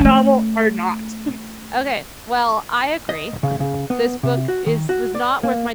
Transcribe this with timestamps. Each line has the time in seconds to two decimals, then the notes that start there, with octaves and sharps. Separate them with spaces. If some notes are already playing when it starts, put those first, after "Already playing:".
0.01 A3 C#4
3.09 D#5
3.43 C#3
3.60 C#3
3.90 B3
4.23 C3
4.48 F#4
4.66 D#3
4.89 F#4
5.15 D5
5.43 A#3